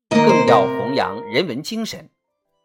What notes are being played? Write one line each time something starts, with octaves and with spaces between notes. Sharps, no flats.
D#3 A#3 D#5
C5
C3 A#4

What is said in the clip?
更要弘扬人文精神。